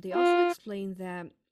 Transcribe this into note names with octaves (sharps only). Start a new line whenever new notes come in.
F4